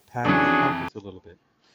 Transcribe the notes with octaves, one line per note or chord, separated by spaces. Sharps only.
F2 E3 C#4 D4 F#4 G#4